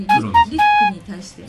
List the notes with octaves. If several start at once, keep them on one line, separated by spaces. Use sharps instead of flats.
G#5
A#5
G#5